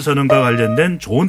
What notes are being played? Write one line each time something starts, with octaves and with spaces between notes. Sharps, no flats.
D#5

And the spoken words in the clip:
선언과 관련된 좋은